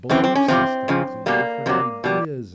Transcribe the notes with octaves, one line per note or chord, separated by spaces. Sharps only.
F#2 C#3 E3 C4
C4
C#4
E2 C3 F3 C4
F2 C#3 F3
B2 G3 A#3
F2 C3 F#3
B2 G3